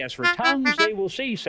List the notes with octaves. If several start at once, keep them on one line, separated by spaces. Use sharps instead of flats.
F4
E4
D4
E4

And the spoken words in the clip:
As for tongues, they will cease.